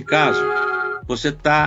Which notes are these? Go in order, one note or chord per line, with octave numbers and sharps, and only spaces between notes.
F#4 G#4 F6